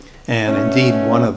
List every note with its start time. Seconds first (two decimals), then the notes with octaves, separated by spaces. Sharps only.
0.46 B2 A3 C#4